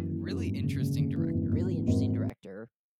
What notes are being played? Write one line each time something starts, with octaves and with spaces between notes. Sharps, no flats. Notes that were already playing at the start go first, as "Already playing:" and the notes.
Already playing: F#2 E3
E3
F#2
G#1
C#3
C#3
C#3
E3
G#1
G#1
E3
G#1